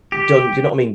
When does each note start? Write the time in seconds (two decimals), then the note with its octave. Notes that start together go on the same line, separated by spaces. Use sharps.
0.12 G4